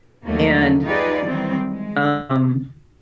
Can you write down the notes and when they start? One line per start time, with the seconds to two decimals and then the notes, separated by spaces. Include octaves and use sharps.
0.25 D#2 F3 F#3 A3 A#3 D#4
0.84 D#4 F4 G4 G#4 B4 D5
1.24 D#3 E3 F#3 G3 C4
1.70 G#3